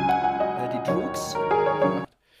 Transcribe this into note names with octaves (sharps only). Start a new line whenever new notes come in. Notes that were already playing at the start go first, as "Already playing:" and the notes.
Already playing: C#2 C#3 F#3 G#5
F#5
F#5
D#5
D#2 D#3 F#3 C#5
A#4
G#4
C#5
C#3 F#3 C#5